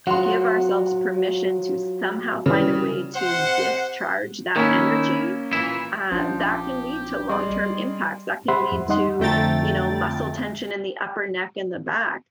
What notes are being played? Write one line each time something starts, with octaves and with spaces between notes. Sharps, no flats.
F#3 F4 F#5 C6
C#3 E3 G3
C3 C5 F#5
D#3 A#3 C#4 E4
A#2 E3 E4
A#1 F3 C#4 D4 C5
G4
G3 G#4 D5 D#5 C6
G4 C5 E5 F#5 B5 C6
F2
G3 D#4 D#5 F#5 C6
F2 D3 A3 G5 A#5 A6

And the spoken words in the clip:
give ourselves permission to somehow find a way to discharge that energy uh, that can lead to long-term impacts. That can lead to you know muscle tension in the upper neck and the back